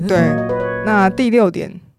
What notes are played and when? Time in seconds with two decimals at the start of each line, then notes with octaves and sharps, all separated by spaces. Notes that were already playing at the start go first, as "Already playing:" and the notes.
0.15 A#2 F#3 A#3 C#5
0.27 D#5
0.38 D#5
0.49 B4
0.60 C#5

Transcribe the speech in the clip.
对，那第六点